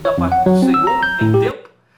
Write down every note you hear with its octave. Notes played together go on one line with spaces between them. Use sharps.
C#5
F2
F#5
F#3
C4
E6
A#5
G6
A2
G4